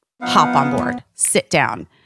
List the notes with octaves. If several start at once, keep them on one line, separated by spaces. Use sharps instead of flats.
F3 B3 D#4 F5 F#5